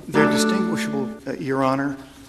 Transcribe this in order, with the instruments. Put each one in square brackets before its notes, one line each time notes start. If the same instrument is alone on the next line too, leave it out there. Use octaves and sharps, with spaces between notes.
[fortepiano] F#3 D4 A4 [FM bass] A3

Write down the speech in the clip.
They're distinguishable, uh, Your Honor,